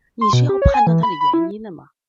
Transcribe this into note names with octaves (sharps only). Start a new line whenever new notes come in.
C6
B2
G4
C#5
G#5
E3
B5
B5
E4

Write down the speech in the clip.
你是要判断它的原因的嘛？